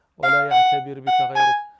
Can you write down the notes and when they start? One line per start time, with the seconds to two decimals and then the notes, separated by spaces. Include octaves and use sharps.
0.23 F5
0.51 F#5
1.07 F#5
1.35 G#5